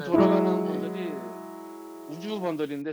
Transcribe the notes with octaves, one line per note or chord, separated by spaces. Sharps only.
F#3 G#3 E4